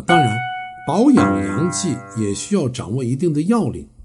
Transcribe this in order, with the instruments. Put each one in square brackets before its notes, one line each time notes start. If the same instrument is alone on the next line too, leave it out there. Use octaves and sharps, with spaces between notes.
[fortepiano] F#5
G2